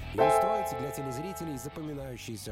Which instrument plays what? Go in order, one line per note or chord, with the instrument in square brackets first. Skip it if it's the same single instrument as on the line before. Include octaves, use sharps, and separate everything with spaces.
[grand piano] A4 C5 E5 G5 G#5